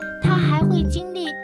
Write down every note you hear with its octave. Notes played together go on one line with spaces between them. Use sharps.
D3 F3
D3
D3 G3
D2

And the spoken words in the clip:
它还会经历